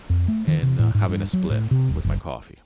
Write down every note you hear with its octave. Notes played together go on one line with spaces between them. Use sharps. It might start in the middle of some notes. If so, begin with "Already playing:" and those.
F2
A3
D#3
C3
A2
G#2
G2
F#3
A2
C3
D#1
F#1